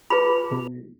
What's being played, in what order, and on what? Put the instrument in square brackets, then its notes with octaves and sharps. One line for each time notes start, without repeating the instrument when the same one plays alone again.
[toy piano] F4 G#4 B4 B5